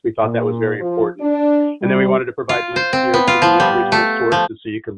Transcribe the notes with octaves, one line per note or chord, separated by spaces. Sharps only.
A#2
F3
D4
G3
F4
C5
C4
B3
F4
F3
G3
A3
F3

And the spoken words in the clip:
We thought that was very important. And then we wanted to provide links here to the original sources so you could